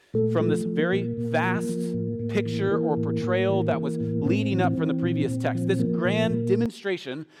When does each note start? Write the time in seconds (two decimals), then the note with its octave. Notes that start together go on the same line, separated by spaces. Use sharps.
0.14 A#2 A3
0.40 F3 A3
0.66 F3
0.79 A#3
0.92 A#2
1.17 A#2
1.43 F3
1.69 F3
1.94 A2
2.19 A2
2.45 E3
2.71 E3 A#3
2.97 A2
3.23 A2
3.49 E3
3.73 E3
4.00 A2
4.25 A2 C4
4.51 E3
4.64 C4
4.77 E3
5.02 A#2
5.28 A#2
5.55 F3
5.79 F3 A#3
6.05 A#2
6.30 A#2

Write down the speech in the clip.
from this very vast picture or portrayal that was leading up from the previous text. This grand demonstration